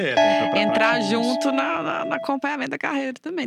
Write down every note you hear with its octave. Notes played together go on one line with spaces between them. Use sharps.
D4 E5 G#5 A5